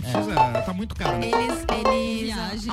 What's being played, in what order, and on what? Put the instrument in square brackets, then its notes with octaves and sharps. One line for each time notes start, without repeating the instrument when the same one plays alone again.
[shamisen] D#4
A5
E5
F3
A#4
E4
A#3
C5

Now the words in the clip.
precisa. Tá muito caro, né? Eles, eles Viagem.